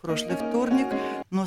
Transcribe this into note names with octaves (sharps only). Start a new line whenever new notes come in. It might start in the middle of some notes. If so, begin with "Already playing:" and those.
A#3 D#4
C#4
A#3 D#4
C#4 F#4
G#3 C#4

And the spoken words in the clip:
прошлый вторник, но